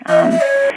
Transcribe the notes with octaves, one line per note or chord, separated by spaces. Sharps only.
D#5
E5
E5
C#5